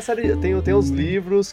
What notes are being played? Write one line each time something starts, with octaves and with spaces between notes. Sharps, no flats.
E2 D4
C#3 C#4
E3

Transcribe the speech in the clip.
série. Tem, tem os livros